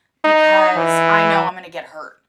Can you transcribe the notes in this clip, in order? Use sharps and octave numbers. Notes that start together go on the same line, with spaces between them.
D#4
E3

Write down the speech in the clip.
because I know I'm going to get hurt.